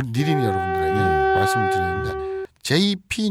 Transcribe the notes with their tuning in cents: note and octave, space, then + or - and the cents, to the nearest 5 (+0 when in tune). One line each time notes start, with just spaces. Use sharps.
G4 -40